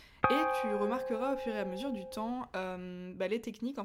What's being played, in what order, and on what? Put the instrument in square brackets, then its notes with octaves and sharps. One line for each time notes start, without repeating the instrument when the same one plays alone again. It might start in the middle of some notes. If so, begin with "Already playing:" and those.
[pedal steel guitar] C5 G5 G#5 C#6 D#6